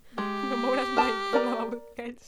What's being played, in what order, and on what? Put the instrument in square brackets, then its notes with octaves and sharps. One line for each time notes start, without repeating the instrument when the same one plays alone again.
[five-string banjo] G#3 [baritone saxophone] G4
[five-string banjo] A#4 A5
A#4 D5 A#5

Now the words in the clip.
No, no. No em veuràs mai en un lavabo d'aquells.